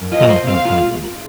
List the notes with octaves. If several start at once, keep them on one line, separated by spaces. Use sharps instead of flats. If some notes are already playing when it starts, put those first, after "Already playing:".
Already playing: F#2
F4 D#5
C5
C4 F5
F4